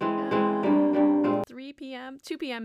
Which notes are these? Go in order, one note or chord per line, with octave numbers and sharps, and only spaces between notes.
E3 G#3 C4
E3 G#3 C4
G2 G3 A#3
G2 G3 A#3
A#2 G#3 C4 F4